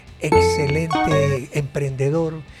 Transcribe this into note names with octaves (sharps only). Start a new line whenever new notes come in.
F2 A4 C#7
D#4 F#5 C#6
G1 C#5 A#6